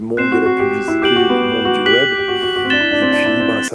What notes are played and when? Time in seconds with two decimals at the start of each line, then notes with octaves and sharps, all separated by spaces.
0.17 C4 F#6 C7 E7
0.32 F#4
0.46 F#4
0.59 G4
0.88 E4
1.02 G4 D6 G6 D7 F#7
1.16 F#4
1.29 B3
1.65 F#4
1.86 G4 F#6 B6 F#7
2.18 G4
2.28 F#4
2.43 F#4
2.56 F#4
2.65 C4
2.70 D4 A6 E7 G7
2.80 E4
2.92 D4
3.01 C4
3.12 D4
3.26 E4
3.40 C4